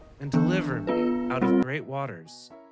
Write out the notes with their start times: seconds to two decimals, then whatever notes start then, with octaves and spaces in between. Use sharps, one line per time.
0.33 E3 B3 D4
0.87 B3 F4 B4
1.41 G3 C4 F4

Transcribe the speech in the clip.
and deliver me out of great waters,